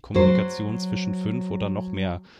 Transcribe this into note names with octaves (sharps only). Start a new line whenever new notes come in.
F#3 C5